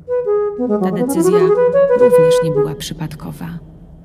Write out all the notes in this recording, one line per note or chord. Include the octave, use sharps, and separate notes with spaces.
B4
G#4
B3
G#3
F#3
G#3
B3
C#4
E4
F#4
G#4
F#4
G#4
B4
C#5
B4
B4
B4
G#4